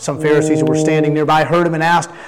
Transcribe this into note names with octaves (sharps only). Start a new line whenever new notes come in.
D#3